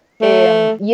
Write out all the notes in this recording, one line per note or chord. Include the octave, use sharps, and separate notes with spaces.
A3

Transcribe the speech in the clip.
eh, y